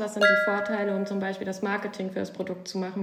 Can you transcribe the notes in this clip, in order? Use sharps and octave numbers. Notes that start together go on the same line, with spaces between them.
D#5 F6 G#6 B6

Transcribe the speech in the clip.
Was sind die Vorteile, um zum Beispiel das Marketing für das Produkt zu machen?